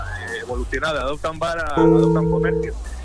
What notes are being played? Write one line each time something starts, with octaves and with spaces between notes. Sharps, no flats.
E3 A4 A#4